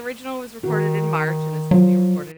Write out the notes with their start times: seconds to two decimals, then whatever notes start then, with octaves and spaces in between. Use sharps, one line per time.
0.63 D#3 F#4
1.71 F3 F#3